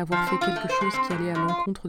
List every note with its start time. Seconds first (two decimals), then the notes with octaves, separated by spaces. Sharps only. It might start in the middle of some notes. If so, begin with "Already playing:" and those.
0.12 F3
0.27 C4
0.41 F4
0.56 A3
0.69 C5
0.81 G#3
0.94 C4
1.10 G#2
1.35 F#2
1.48 F4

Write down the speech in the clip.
avoir fait quelque chose qui allait à l'encontre